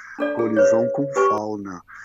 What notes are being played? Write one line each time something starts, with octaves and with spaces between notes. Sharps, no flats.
D4 A4 D5
G#4
B4 C#5
G4 B4 G#5 C#6